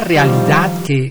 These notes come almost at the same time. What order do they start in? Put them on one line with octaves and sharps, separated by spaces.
G3 F3 D#3